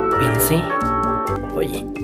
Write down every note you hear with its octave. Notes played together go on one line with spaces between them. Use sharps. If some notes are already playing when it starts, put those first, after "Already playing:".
Already playing: A2 F3 A3 E5
A#4 D5
A4 C#5